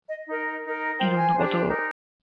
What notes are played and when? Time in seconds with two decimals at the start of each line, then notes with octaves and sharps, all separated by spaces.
0.09 D#5
0.26 D#4 A#4
0.62 D#4
0.67 A#4
0.98 F4 C5 G5
1.15 G#5
1.33 D4 G4 C5
1.68 D#4 A#4